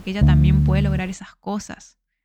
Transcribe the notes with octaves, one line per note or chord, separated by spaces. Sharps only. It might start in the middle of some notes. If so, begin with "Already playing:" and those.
D2 D3